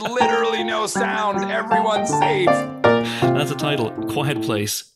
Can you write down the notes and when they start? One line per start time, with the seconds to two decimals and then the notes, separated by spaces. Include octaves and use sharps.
0.20 A3 G5 A#5
0.58 F4
0.95 G3
1.34 G3
1.71 G3 F5 A5
1.96 D#5 G5
2.09 D3 A5
2.22 G5 A#5
2.47 C4 D5 F5
2.84 A#2 A#4 D5
3.22 C3 F4
3.60 D#4
3.97 A2
4.35 A2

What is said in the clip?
literally no sound. Everyone's safe. That's a title. Quiet Place.